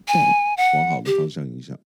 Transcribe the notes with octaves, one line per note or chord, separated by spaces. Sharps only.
G#5
F#5
G4